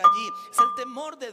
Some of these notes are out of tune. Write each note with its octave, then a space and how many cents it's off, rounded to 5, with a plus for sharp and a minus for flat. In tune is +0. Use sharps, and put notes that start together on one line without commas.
D6 +35
D6 +30